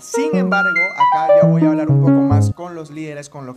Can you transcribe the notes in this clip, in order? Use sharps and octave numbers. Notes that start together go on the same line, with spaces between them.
A#4
F#3
F6
C7
B5
G5
D5
E3
D#4
C#3
C#4
G#2